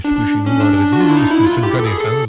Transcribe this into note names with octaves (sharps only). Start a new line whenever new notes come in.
D4
C#4
D4
F#4
F4
E4
D#4
E4
F4
G4
A4
G#4
A4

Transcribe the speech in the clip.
souper chez nous le vendredi, mais c'est une connaissance.